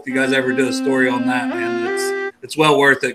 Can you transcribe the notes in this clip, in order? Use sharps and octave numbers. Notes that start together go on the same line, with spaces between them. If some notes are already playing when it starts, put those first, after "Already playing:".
C4
C4
F4
G4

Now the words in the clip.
If you guys ever do a story on that, man, it's it's well worth it